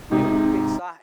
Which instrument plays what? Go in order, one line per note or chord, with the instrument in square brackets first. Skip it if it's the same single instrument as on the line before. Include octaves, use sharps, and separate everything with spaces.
[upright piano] G#2 C3 [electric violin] D#4